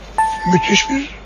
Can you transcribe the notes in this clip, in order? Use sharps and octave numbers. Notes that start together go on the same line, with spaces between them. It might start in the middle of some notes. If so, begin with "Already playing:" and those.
A5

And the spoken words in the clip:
Müthiş bir